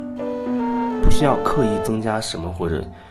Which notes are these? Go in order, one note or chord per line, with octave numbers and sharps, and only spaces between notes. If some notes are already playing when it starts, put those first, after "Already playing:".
Already playing: B2 D4
D4 B4
B2
A#4
B2
G#3 A4
D4